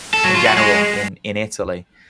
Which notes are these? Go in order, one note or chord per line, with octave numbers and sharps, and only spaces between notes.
A4
F#3
F4
F#4
G#3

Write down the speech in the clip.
in general in, in Italy.